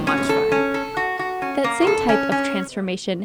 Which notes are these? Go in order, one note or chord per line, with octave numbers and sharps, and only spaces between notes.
C#4
A4
C#4
A4
F#4
F#4
C#4
A#3
A4
C#4
C#4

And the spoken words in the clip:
much fun. That same type of transformation